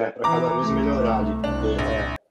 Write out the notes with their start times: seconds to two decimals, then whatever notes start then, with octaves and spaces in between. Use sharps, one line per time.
0.24 E3 A#5 D6
0.63 C2 A3
1.44 C2 D4
1.79 A#1